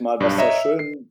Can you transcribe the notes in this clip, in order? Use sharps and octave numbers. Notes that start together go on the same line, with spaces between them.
B1 G2 D4
C#5 D#5 E5 A#5
E5
C7